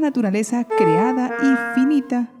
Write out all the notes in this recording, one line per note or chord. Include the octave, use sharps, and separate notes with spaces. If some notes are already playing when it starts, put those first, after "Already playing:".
A4
A#3